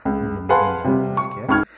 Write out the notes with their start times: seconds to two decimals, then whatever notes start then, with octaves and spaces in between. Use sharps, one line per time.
0.05 C#2
0.49 G#4 B4 F5 F#5 A5 C6
0.84 C3 G3
1.17 C#6
1.49 C#2 G#2 C#6 F6 G#6